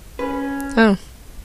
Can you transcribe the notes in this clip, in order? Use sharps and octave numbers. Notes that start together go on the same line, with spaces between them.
C#4 B4